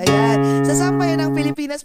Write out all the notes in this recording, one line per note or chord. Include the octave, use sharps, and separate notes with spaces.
C#3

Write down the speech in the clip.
Ayan. Sa sambayan ng Pilipinas